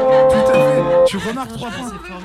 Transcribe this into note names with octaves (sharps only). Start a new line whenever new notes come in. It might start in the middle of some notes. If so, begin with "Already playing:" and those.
Already playing: A3 C4
D3
A3 C4
D3 D#5
F3 C4